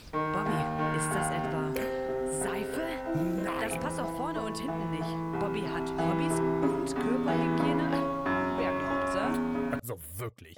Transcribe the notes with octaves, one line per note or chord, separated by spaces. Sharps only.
D#3
D#2
D#3
D#2
C3
C4
C3
C#2
C4
E4
C4
E3
E3
A3
E3
E3
C2
C3
E3
C3
C#3
E2
E3
C#3
C#4
F#2
C#4
C#4
E2
C#3